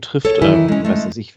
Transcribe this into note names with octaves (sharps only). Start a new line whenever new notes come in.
A4 C#5
D#3 E3 E4 G#5
G#3 C#4
G#3 A3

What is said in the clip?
trifft. Äh, weiß ich,